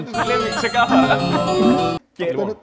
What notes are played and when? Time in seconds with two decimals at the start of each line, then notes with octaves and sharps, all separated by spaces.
0.14 F4
0.27 A4
0.40 C#5
0.52 F5
0.74 D#6
0.89 C4
1.02 C#3
1.19 F3
1.32 D3
1.47 F#4
1.62 D3
1.78 E3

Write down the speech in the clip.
ότι δουλεύει ξεκάθαρα. Και Λοιπόν.